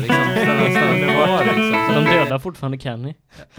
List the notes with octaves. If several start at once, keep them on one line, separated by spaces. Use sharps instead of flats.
B3 E4 C#5
F#3
A3 F#4
F#3
A3 F#4
F#3
A3 F#4
F#3
A3 F#4
A3
E4 A4
A3
E4 A4